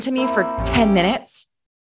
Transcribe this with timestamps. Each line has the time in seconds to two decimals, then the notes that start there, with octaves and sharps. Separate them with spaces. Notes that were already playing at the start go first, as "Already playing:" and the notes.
0.17 A#3 C4 E4
0.58 A1 F2 C#4 G4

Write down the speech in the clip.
to me for 10 minutes